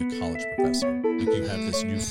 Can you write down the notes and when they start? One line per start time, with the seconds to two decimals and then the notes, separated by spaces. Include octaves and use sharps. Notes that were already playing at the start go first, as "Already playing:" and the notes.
Already playing: B3
0.12 A4
0.35 E5
0.58 B3 G4
0.82 B3 C#5
1.04 E4 A4
1.27 A4 B4
1.50 A3
1.73 A3 C#5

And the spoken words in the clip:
a college professor. Like you have this new Mhm.